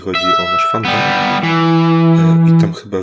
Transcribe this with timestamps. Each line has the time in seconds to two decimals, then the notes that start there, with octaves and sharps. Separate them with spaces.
0.15 E5
0.85 G3 B3
1.44 E3